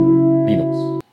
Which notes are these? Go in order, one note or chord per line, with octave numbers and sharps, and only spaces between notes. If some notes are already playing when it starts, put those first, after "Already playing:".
Already playing: C#3 F#3 E4